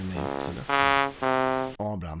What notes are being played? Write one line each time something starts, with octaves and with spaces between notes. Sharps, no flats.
C#2
C#3
C3